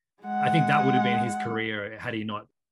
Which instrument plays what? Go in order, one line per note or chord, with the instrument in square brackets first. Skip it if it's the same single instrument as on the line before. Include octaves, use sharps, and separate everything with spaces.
[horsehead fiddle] G#3 F#5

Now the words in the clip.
I think that would have been his career had he not